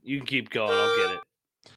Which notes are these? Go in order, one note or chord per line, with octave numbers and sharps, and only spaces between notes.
A#4 G5 D6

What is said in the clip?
You can keep going. I'll get it.